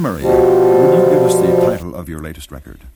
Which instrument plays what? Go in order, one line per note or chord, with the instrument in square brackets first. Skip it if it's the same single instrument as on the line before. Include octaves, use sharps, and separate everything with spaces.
[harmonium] B2 F3 G3